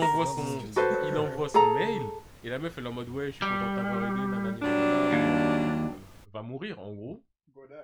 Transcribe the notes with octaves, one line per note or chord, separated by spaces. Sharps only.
A#4
F#4 A4 B4 C5
G#4 A4 A#5
G3
F#3 G3 D4
D#2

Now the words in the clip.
envoie son... il envoie son mail. Et la meuf, elle est en mode, ouais, je suis content de t'avoir aidé, nanani nanana, mais euh, va mourir, en gros.